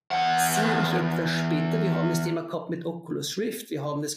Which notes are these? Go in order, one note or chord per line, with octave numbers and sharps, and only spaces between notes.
E2 F#5